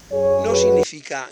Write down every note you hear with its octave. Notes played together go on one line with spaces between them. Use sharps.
F#2 F#3 G#4 C#5
F#4 B4